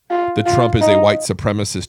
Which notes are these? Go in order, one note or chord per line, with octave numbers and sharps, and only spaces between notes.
F4
F4
D#4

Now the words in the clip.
The Trump is a white supremacist